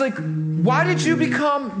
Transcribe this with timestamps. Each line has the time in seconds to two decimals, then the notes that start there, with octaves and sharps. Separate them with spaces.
0.18 D#3
1.04 B2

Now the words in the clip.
like, why did you become